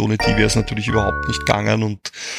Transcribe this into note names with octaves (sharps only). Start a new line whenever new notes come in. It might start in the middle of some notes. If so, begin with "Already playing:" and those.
D1 A#4 D5 F5 F#5 A#5 D7 E7
D2 C#6 F#6